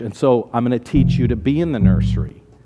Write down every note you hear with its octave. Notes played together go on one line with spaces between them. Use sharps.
A1 C3 F3
D#2
B1 A2 D3 F#3